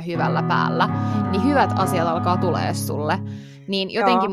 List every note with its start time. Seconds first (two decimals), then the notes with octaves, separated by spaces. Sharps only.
0.15 B2 E3 B3
0.88 G#2 C#3
1.24 F#2
1.61 G#2
1.79 G#2 C#3
2.15 G#2
2.34 G#2 C#3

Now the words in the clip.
hyvällä päällä, mm. niin hyvät asiat alkaa tulee sulle. Niin jotenkin Joo.